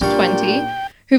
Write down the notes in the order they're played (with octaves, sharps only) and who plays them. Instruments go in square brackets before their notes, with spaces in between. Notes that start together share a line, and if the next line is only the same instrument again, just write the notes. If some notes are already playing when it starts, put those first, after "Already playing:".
[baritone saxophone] A#2 [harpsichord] G3 F5 C#6 [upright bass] D4 [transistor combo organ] G5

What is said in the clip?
20, who